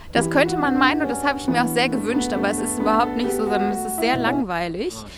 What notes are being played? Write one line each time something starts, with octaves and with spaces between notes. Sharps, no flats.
E3 G4
F#4
G2
D4
G2 C#4
E3 B3
G2 A3
B3
G2 A3
A3
G2 B3
A4
B3 G4
F#4
A3 F#4
E4
B2
C#4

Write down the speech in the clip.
Das könnte man meinen und das habe ich mir auch sehr gewünscht, aber es ist überhaupt nicht so, sondern es ist sehr langweilig.